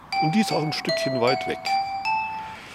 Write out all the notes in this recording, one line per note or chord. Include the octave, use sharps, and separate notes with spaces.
G5
F#5
E5
F#5
G5
A5